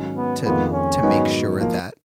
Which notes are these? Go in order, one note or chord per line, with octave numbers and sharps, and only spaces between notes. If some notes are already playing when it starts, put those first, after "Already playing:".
Already playing: G#2 D#3 F#3 C#4
B3
F2 D#3 A#3 B3 F4 G#4
C#4
G#2 D#3 F#3 B3 F#4
F3 A#3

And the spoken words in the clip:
to to make sure that